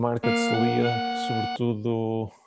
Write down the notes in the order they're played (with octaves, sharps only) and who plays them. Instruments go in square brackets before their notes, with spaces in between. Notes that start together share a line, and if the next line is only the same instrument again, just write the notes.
[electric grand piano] A#3 [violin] F5
[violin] F#5
F#5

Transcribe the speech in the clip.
Markets, lia sobretudo